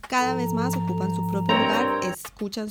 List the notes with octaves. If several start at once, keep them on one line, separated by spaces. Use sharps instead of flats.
G#2 F3 A4 A#5
G2 C4 A#4 C#5 A#5 E6 G#6